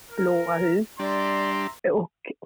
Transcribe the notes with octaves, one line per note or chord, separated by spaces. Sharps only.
A#4
G3 D4 D5 E5 A#5 C6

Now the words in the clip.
blåa hus. Och